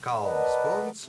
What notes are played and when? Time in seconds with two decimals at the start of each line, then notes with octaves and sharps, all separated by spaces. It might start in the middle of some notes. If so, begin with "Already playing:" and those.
0.23 A#4 B4 D5 D#5 F#5 A5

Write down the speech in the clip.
kalns. Punkts.